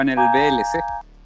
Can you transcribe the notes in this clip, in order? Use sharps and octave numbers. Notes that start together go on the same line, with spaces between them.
F5 G#5 A#5 D6 G6 G#6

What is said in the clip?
en el VLC.